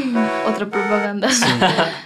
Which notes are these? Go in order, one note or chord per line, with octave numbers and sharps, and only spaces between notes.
E4 F#4 B4 C#5
A4 A#4 F#5